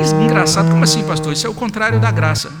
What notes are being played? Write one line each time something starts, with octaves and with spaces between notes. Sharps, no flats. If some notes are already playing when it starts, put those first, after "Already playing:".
Already playing: D#3
E3
D#3
A2